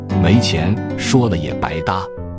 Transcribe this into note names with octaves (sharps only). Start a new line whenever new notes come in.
G2 D3 F#3 A3
A3
A#3
D4
C4
A#3
C4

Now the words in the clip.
：“没钱，说了也白搭。”